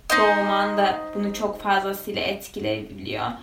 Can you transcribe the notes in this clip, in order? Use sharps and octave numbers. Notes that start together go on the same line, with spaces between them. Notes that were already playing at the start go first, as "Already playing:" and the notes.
D#4 C5 D#5